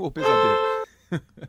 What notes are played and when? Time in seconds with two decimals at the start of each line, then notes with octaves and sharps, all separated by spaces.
0.19 A4 C5